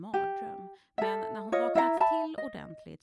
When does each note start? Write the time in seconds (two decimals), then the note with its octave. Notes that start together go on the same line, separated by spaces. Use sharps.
0.14 G4
0.98 A4 E5
1.52 F4 C#5 D#5
1.75 E4 E5 F5 A#5
2.00 E5 A5 B5
2.38 D#5